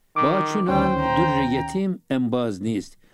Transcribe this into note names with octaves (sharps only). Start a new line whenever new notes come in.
D#3 D6
D2 D#3 C#4 C5 G5
G5 A#5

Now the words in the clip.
Bağçunan dürri yetim embaz nist.